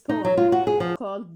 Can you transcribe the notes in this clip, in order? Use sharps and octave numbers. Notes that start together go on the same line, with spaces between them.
D#4
F#3
F4
F#4
G#4
F3